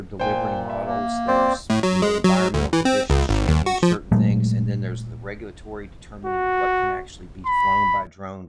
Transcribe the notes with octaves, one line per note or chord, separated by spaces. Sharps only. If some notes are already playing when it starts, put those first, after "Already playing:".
A#2 C5 G5 G#5
E5
A#3
C4 C5 D5
A2
F#3
G#3
F#3
D2
E3
C4
C#2
G#1
D#2
F#4
F3
A#2 F#3 G#3 A3
F#4
B5